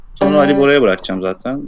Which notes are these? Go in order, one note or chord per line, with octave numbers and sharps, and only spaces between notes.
G3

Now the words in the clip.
Sonra Ali Bora'ya bırakacağım zaten.